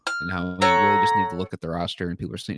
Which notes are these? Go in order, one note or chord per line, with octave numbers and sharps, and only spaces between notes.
F6
A4 C#5 F#5 A#5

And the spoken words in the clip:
and how he really just needed to look at the roster and people are saying